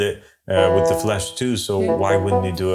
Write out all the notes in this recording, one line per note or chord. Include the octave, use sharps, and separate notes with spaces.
E3
E3
E3
B3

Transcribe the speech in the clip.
it uh, with the flesh too. So yeah. why wouldn't he do